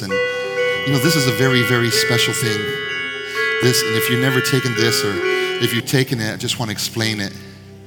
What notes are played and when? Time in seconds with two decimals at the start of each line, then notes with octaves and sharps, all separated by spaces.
0.09 B4 C#6 F#6 B6 F7
0.57 B4 F#6 C#7 F#7
1.03 C#6 F#6 C#7
1.50 F6 B6 F7
1.92 G#4
1.96 A4 F#6 A6 C#7
2.42 G#4 G#6 C#7 F#7
2.89 F#6 C#7 F7
3.35 A4 C#6 F6 G#6 B6 F#7
3.82 G#6 D7 F7
4.29 F6 A6 D7 F7
4.75 G#4 F#6 C#7 F7
5.13 F4
5.21 F#4 C#6 F#6 B6 D7 F#7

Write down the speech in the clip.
And you know, this is a very, very special thing. This, and if you've never taken this, or if you've taken it, I just want to explain it.